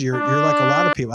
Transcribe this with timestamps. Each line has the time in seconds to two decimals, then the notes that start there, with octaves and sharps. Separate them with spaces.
0.14 D4